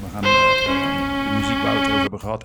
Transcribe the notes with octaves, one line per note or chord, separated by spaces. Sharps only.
C5
C#4